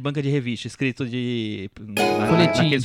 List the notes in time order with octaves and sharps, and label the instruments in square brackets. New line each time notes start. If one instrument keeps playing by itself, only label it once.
[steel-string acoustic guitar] G#3 D#4 G#4 [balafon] F4 A#4 C#5 [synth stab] F#5 D#7
[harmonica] E4 [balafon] A4 A5